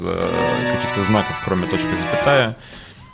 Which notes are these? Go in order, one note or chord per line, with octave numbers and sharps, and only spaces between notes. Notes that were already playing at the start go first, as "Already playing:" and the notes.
B2 F#4 D5 A5 A#5 G#6
F#5 A5 B5 D6 E6 F#6
E3 D#4 B5 G#6 A#6 E7
F4 F#4 D5 G#5 D6 G#6